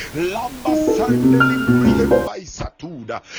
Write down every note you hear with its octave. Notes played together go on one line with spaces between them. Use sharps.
D#4
A4
B2
C3
F6
B2
C#2
C5